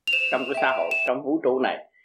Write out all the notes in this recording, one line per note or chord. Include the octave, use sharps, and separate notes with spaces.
F7
C5 E7
E5 G5
E7